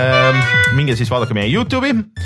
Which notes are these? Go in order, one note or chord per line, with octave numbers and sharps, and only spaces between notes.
D5
C5
F#4
B4